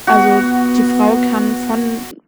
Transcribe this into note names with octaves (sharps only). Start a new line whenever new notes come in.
B3 F#4